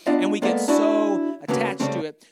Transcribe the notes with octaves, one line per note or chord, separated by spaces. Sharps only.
B3 D4 F4 D5 D#5
G#3 A#3 B3 A4 D5 F5
D4 E4 F#4 D5 G#5
C#3 A3 A#3 C#4 F#4 B4
C#3 G3 A3 C4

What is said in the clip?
and we get so attached to it.